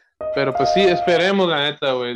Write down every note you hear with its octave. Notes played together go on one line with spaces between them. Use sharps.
D#5
F5
D#5
D#5
F5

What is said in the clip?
Pero pues sí, esperemos la neta, güey.